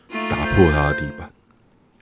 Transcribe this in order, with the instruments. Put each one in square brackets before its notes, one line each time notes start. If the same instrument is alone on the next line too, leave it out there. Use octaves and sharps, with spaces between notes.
[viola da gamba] A3 D#4 F4
[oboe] C5